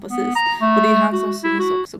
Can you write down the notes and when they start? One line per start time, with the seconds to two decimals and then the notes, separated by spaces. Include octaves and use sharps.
0.10 B3
0.35 A#5
0.61 A3
1.12 F#4
1.44 E4
1.59 F#4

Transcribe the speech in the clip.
precis. Och det är han som syns också